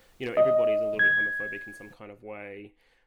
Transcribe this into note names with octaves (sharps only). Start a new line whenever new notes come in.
D#5
G#6